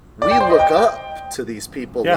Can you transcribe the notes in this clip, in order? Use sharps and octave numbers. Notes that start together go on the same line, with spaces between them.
D5
G5
C5
D#5
G5